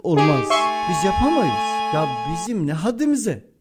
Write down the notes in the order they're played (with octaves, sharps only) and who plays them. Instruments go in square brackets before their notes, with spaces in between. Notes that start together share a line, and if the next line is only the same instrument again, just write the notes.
[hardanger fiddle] D#4 G4 [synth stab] G#4
[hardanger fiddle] A3 G#5 [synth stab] E5 C6 C#6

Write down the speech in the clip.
Olmaz. Biz yapamayız. Ya bizim ne haddimize?